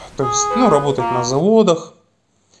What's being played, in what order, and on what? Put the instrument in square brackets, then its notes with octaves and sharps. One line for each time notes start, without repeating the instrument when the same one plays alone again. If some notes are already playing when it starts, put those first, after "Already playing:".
[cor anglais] G#4
[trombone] B4
[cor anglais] A#3 [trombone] F4